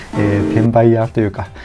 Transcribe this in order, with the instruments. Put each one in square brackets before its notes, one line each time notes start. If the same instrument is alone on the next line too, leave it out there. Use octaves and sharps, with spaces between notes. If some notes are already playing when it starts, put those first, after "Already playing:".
[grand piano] C3 D#3 A3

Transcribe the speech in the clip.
えー、転売屋というか、